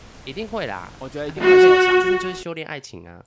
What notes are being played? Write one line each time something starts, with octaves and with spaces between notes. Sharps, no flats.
F#4